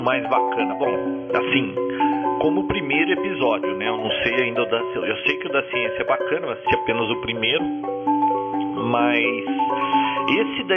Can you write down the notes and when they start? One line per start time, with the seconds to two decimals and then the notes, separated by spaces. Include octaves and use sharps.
0.12 C#4 D5
0.25 G5
0.36 F#4 B4 A5
0.48 G5
0.59 C#4 F#5
0.71 E5
0.83 F#4 B4 D5
0.94 C#5
1.06 C#4
1.30 F#4 B4
1.53 C#4
1.77 F#4 B4
2.00 D4 A5
2.13 G5
2.23 F#4 C#5 A5
2.46 D4
2.69 F#4 C#5
2.93 D4 G5
3.17 F#4 C#5
3.40 D4
3.63 F#4 C#5
3.86 F#4 F#5
3.99 E5
4.09 C#5 D5
4.21 C#5
4.32 F#4 C#5
4.56 C#5 E5
4.80 F#4
5.02 C#5
5.26 F#4
5.50 C#5
5.73 F#4 D5
5.85 C#5
5.97 C#5
6.08 D5
6.20 F#4 C#5
6.43 C#5
6.67 F#4 A5
6.89 C#5
7.13 F#4
7.36 C#5
7.59 D4 G5
7.83 G4 B4 G5
8.06 D4 A5
8.22 A5
8.30 G4 B4
8.53 D4 G5
8.77 G4 B4
8.99 D4
9.24 G4 B4
9.47 C#4 G5
9.59 A5
9.70 G4 C#5 B5
9.81 C#6
9.93 C#4 A5
10.05 B5
10.16 G4 C#5 C#6
10.28 D6
10.39 C#4